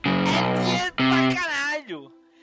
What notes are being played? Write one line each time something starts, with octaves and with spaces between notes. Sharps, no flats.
F#2 C#3
B1
C3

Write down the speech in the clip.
É dinheiro pra caralho.